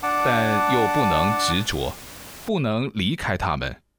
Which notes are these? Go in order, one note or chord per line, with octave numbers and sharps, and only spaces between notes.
D4 F#5 A5 D6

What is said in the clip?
但又不能执着，不能离开他们，